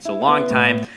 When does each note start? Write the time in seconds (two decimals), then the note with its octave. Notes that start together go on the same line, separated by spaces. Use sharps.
0.05 E4
0.28 B3
0.50 A2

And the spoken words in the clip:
So long time.